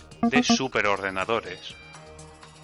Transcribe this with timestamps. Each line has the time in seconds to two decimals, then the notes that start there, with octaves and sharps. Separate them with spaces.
0.23 A#3
0.36 B3
0.50 A#3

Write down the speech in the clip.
de superordenadores